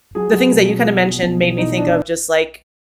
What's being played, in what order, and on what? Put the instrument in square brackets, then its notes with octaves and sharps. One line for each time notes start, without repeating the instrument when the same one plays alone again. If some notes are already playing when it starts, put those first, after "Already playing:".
[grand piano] F#3 G#4
F#3
B2
B2
F#3
F#3
B2
B2
E3 D#4
E3 D4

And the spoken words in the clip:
the things that you kind of mentioned made me think of just like